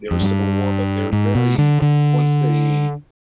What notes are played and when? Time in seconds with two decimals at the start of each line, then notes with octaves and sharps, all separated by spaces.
0.11 F2
0.21 G2
1.12 G#2
1.35 B2
1.58 D3
1.82 D3